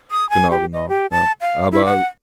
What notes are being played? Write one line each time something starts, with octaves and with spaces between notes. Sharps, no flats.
D#6
G#5
G4
D#5
G4
A5
F5
E4
F#5